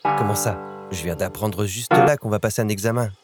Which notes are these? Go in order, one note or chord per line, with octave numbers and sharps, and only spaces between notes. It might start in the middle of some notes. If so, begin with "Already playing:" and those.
G2 D3 G3 G#5
C#3 F#3 A#3 D4 F4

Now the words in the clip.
Comment ça? Je viens d'apprendre juste là qu'on va passer un examen.